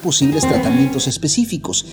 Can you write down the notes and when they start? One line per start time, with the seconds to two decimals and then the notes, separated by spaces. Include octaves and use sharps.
0.22 D#4
0.32 G#4
0.43 C4
0.53 B3
0.64 C#4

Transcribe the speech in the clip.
posibles tratamientos específicos,